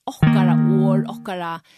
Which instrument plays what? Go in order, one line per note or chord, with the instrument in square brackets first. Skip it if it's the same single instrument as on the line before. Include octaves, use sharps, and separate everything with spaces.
[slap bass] D#3 A#3